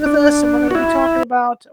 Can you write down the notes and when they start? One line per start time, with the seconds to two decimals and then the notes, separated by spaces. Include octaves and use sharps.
0.06 D4
0.71 F#4
0.75 E4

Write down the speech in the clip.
with us, and we're going to be talking about